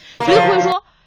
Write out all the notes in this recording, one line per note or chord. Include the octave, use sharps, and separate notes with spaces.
A#3
F#3
F3